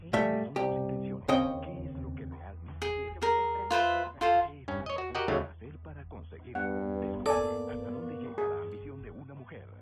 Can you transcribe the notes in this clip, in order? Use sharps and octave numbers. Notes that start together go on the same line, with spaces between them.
A#2 G3 A3 E5
C2 G4
D#2 C#3 C4 C#4 D#5 G5
G#4
G#4 A#4
F4 B4 C5 E5
F4 A4 C5 F5
G2 C#4
C#5 D#5
F#4
F#4 G4 A#4 D#5 F#5 G5
D#2 G#2 C#3 F#3 A3 F5
G2 B3 F#5
A#3 A4 D5 G#5
G#4